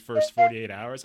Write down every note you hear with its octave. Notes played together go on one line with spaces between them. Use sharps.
D#5
F5